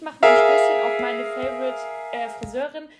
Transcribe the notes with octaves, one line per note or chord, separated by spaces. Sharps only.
G#4 A#4 E5 F5